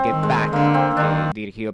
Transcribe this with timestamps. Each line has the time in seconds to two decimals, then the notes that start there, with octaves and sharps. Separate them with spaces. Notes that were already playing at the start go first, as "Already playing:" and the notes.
Already playing: C4
0.09 D#3
0.23 G#3
0.53 D3 A#3
0.74 C4
0.96 D#3 D4